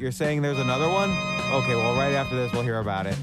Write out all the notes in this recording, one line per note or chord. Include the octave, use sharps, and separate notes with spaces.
D#2 F#3 D#5 C6 D#6